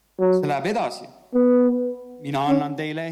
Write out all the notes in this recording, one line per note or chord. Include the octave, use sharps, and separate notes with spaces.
F#3
B3
C#4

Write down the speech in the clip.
see läheb edasi. mina annan teile